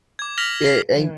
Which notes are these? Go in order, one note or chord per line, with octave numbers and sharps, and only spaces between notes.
D6 G#6
F6 A#6 B6 F7 F#7
A#6 C7